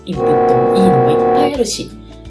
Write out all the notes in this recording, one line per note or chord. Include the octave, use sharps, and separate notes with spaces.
A#2 D#3 B3 C4 F#4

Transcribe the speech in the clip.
インプットもいいのもいっぱいあるし。